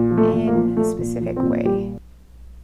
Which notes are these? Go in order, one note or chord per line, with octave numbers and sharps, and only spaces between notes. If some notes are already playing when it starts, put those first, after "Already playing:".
Already playing: A#2
F3
A3
A#2
A#3
F3
F3 A3
A#2
F3
C4
A#2
G3 G4